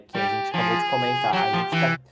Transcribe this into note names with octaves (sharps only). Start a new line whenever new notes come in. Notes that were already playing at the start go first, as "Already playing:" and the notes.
G3 G4
F3 G#4
F#3 G4
F3
E3